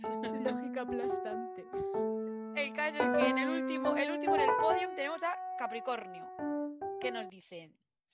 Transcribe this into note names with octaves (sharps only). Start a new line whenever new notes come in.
A3 A4
A3 A4
B3 B4
G4
G4
F#4
F#4
G4
A3 A4
B3 B4
D5
C4 C5
D4 D5
G4 G5
A4 A5
B4 B5
A4 A5
F#4 F#5
D4 D5
G4 G5
F#4 F#5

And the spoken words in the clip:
Lógica aplastante. El caso es que en el último, el último en el podio tenemos a Capricornio, que nos dicen,